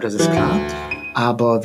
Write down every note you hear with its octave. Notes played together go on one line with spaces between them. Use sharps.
E3
D2
D#7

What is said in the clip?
das ist mhm. klar. Aber